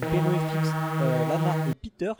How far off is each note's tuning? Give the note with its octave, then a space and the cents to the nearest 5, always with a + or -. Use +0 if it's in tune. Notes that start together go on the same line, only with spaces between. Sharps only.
D#3 +30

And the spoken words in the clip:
Beno FX, euh, Lana et Peter